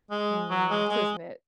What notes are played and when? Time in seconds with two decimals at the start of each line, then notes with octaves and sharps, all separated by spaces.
0.11 G#3
0.51 F#3
0.71 G#3
0.90 G#3